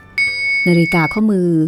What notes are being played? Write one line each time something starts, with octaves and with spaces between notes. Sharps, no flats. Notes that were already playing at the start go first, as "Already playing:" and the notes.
C#7